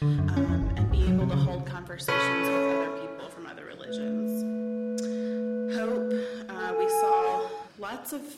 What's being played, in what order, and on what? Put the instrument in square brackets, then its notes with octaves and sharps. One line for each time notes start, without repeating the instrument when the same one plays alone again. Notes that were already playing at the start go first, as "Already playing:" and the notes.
[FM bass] D3
F#2
C#4
F2
G1
G#2
C2
F#3
C3
C#3
[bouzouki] A3 C#4 B4
[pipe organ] A3 B4
[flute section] A4 G#5